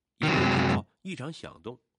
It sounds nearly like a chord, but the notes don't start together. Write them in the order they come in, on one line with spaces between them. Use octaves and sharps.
D#3 F#3 C3 F#2 G#3